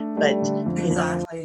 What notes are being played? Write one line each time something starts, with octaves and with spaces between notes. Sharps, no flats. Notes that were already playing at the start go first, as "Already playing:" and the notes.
Already playing: A3 D4
G3 A3
D3
F2 F3
F2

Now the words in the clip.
But exactly.